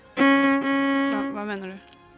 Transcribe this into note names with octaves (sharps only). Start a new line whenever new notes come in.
C#4
C#4